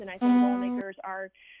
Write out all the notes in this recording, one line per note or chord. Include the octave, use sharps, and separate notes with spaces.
B3